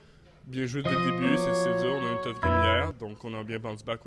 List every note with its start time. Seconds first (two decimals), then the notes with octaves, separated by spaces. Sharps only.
0.85 F3 D#5
1.23 F#3 B3 C#5 D6 G#6
2.43 F2 D4 E4 B4